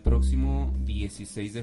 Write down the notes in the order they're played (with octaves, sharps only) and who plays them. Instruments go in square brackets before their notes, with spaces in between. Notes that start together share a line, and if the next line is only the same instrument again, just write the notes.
[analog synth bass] C2